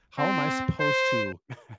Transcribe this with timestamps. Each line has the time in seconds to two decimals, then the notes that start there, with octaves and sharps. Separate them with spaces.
0.18 C4
0.80 C5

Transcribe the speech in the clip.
How am I supposed to